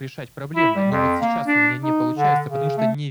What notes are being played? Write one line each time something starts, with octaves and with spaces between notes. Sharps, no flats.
E4
G3
F2
A#3
D4
D#4
D3
C#3
A3